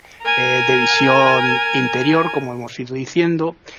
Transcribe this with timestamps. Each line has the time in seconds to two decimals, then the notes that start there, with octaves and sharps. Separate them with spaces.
0.22 A#4 G#5